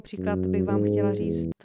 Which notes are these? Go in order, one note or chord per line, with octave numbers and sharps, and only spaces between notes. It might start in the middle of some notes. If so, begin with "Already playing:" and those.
F#2
G#2
E2